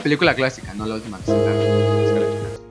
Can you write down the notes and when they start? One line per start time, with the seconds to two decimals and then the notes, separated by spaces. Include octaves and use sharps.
1.28 G#2 E4 G#4 A#4 C5 E5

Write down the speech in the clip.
película clásica, no la última que sacaron. con Scarlett Johansson.